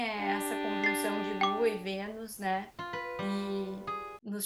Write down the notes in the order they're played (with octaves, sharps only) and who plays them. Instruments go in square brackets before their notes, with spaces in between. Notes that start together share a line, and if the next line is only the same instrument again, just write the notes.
[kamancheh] D4 G4
[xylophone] A6 C7
G5 D6
[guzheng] F4
B4
G3
G#4